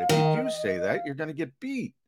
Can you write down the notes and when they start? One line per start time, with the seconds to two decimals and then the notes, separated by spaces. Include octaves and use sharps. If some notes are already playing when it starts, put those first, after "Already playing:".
Already playing: F5
0.09 D#3
0.25 D#5
0.88 F5